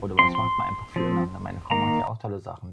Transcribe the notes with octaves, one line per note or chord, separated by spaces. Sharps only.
F3 C4 C6
C6
F3 C4
D#3 A#3 A#5